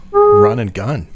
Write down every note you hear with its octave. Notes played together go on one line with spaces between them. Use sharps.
G#4